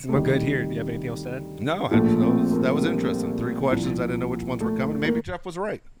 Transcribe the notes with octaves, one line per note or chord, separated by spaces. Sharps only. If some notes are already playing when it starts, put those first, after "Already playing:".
A3
D2 C3 D#3 G3
A#1 A#2 F3 A3
C4
A#3
G3
C2 A#2 F3
A3
A#3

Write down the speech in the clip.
I'm good here. Do you have anything else to add? No, I, that was that was interesting. Three questions. I didn't know which ones were coming. Maybe Jeff was right.